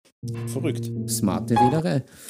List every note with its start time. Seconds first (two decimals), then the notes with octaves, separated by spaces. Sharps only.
0.23 A#2
0.59 A#2
0.96 A3
1.32 A3
1.56 G#5